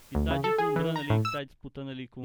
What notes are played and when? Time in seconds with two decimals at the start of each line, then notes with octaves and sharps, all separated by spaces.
0.15 D2
0.31 C#3
0.44 A4
0.58 G#4
0.76 E3
0.96 A#5
1.10 A2
1.25 E6